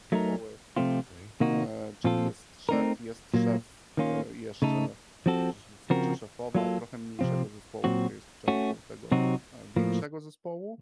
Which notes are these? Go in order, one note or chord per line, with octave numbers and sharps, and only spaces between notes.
F#3 A3 D#4 A#4
C3 F3 A3 C4 F4
C3 D#3 A#3 D#4 F#4
A#2 F3 C4 F4 A4
A3 C4 D#4 A#4
A#2 F#3 A#3
D#3 A#3 C#4 F4
C#3 A3 D#4 A4
F3 C4 F#4 A4
C#3 F3 C4 F#4 A#4
F#3 A#3 F4 A4
C3 F3 C4 F4
A#2 F#3 C4 F#4
A3 C#4 F#4
C3 F#3 C4 D#4 F#4
A2 F3 A#3